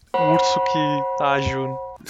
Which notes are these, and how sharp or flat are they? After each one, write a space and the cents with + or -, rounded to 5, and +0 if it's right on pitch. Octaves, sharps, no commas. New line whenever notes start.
C5 +35 F#5 +0 B5 -25